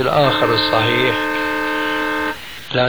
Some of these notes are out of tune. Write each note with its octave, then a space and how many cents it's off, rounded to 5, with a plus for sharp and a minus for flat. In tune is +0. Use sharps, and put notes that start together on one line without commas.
D#4 -30 A4 +0 C5 +0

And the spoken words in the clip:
الآخر الصحيح لا